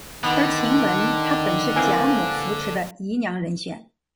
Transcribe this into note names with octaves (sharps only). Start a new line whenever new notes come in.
D3 D#3 B3 B6
E3 A#3 C4 F5 G#5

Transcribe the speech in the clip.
而晴雯她本是贾母扶持的姨娘人选，